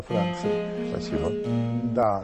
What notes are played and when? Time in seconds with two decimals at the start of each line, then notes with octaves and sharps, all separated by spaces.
0.09 F3
0.43 G#3
0.76 A#3
1.10 G#3
1.44 A#2